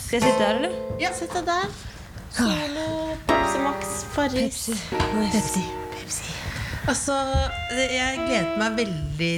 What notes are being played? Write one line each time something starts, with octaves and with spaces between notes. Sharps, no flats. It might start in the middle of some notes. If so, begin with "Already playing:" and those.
A3 A4 B4 C5
G3 C#4 F4 G4 G#4 E5 A#5
F#3 A#3 D#4 A#4 A5
F5
E4